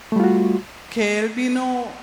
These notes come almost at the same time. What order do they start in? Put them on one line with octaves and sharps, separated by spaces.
A3 G3 F4 F#4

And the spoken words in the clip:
que Él vino